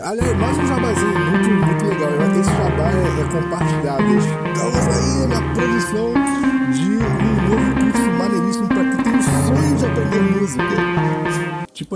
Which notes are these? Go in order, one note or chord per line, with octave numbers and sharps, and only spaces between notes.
F2 C3 F3
D#3
F3
F3
F3
F3
G3
D#3
F3
G3
D#2 C#3
F3
G3
F3
D#3
G#3
D#3
F3
D#2 C#3 G3
F3
F3
C#4
C4
C#2 C3
F3
F3
A#3
C4
C4
A#3
C4
C4
A#3
C4
F2 C#3 F3
D#3
F3
G3
F3
F3
D#3
F3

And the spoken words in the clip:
aliás, mais um jabazinho muito, muito legal. Esse jabá é, é, compartilhado. Estamos aí na produção de um novo curso maneiríssimo para quem tem o sonho de aprender música. Tipo